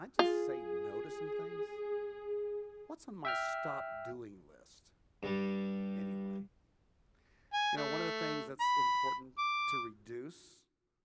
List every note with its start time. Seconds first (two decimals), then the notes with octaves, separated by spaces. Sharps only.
0.19 F4 G#4
3.25 E5 G5 F6
5.23 G2 G3
7.53 G#5
7.77 A3
8.60 B5
9.38 D6